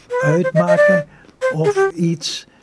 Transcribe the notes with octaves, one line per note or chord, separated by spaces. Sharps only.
B4
C5
B4
C5
D#5
D#5
D5
C5
G#4
G4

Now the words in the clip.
uitmaken of iets